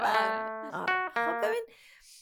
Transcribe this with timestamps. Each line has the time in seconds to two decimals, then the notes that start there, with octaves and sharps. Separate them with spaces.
0.14 A3
0.88 F#4
1.16 A#3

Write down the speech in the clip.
بله آره. خب ببین